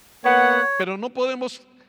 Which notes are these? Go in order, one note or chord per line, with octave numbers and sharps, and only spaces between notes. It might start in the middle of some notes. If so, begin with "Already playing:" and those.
A#3 B3 C#5 F#5